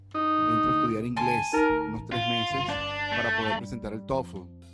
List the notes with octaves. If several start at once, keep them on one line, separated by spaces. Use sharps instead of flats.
D#4
G#5 A5 C6
D#4 A#4
F4
D4
A3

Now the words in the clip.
entro a estudiar inglés unos tres meses para poder presentar el TOEFL.